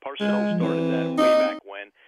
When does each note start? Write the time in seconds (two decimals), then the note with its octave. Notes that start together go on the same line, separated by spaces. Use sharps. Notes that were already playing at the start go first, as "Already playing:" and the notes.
0.20 G#3
0.50 F3
0.62 E3 C4
1.18 D#4